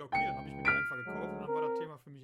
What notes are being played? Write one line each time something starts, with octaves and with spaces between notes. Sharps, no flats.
C#2 G5 C#7
F6 B6 D7
D2 F#3 G#3
C4 A#4